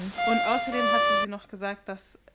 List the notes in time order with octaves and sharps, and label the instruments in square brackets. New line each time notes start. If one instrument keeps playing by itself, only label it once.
[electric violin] F5
D5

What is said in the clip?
Und außerdem hat sie sie noch gesagt, dass,